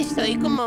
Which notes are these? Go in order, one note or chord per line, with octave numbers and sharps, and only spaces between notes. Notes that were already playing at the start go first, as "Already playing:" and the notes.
Already playing: D#2 D#3 D4
A#3
D3